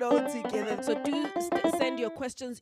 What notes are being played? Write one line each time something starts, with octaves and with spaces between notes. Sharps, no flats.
D4
C4
D4
B3
C4
A3
B3
C4
D4
C4
D4
E4
G4
F4
F4
G4
E4
F4
E4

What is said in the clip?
all together. So do st- send your questions